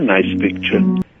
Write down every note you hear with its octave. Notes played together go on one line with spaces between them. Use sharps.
F#2
F#3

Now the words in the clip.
nice picture.